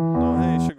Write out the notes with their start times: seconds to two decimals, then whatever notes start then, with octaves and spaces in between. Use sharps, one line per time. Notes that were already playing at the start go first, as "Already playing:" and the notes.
Already playing: E3
0.15 E2
0.36 E2